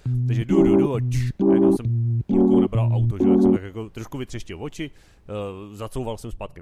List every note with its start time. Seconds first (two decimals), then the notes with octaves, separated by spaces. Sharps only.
0.06 B2
0.50 G3 C#4 E4 G4
0.94 B2
1.40 G3 C#4 E4 G4
1.85 A#2
2.29 G3 A#3 C#4 F#4
2.75 A#2
3.20 G3 A#3 C#4 F#4